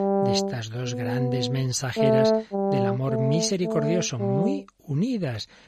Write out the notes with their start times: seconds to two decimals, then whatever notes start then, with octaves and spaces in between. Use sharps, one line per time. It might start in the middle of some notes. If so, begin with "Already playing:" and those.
Already playing: G3
0.85 B3
1.97 A3
2.53 G3
3.08 A3
3.64 A3
4.20 G3